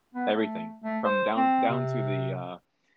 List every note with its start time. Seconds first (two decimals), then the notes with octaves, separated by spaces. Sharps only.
0.15 B3
0.33 A3
0.84 A3
1.05 C5
1.37 C4
1.69 C3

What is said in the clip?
everything from down down to the uh,